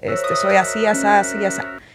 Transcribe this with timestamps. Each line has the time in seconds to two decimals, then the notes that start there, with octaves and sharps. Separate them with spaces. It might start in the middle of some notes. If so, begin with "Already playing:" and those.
0.08 F#4 A#4 C5 C#5 E5 E6
0.24 D#5 D#6
0.93 C#4